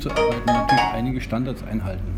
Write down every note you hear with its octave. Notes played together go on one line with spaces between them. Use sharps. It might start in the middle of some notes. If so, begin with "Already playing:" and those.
C#4
A#4 D#5
F#3
D#5 G#5
C#4
G#5
F#3 F#5 A#5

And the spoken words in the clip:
zu arbeiten, natürlich einige Standards einhalten.